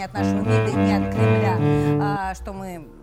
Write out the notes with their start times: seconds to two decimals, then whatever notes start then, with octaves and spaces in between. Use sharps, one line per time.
0.17 G2
0.45 A2
0.73 G2
1.16 A2
1.58 D3